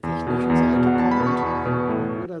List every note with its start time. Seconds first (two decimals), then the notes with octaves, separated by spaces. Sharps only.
0.03 E2
0.27 B2 B3
0.50 E2
0.74 B2 B3
0.87 F#5
0.95 E2 A5
1.11 B5
1.20 B2 B3
1.27 C#6
1.43 E2
1.66 B2 B3
1.89 A2